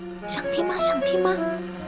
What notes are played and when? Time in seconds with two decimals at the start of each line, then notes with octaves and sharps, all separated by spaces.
0.22 G#3
0.44 C#5
0.58 G#3
0.79 E5
1.02 C#5
1.15 C#5
1.37 E4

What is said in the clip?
想听吗？想听吗？”